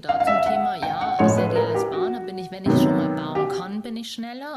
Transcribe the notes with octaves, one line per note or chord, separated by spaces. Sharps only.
F5
F5
E5
F#5
G5
F#5
A2 F3 G#3 C#5
B4
A#4
G4
F#4
C3 D#3 F#3 B3
G4